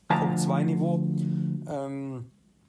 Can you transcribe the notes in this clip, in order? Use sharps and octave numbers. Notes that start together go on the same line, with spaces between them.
D2 F3 A5 A#5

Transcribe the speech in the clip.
Punkt 2 Niveau ähm,